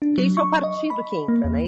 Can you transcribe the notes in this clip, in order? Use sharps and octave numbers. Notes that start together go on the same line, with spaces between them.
D4
F#3
C#6
D#5
B5
A#3
E2